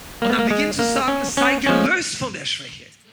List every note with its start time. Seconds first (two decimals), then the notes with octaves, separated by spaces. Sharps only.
0.22 A#3
0.30 B3
0.39 A#3
0.51 G#3
0.79 A#3
1.08 C#4
1.37 C#4
1.66 F3 G#3 C#4